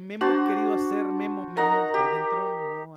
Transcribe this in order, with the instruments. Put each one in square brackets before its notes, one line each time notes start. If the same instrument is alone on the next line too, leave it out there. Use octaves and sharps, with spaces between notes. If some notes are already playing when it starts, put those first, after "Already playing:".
[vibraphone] D4 [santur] F#4 C5 A5
[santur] D#4 F#5 A#5 [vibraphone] A#4
[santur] G4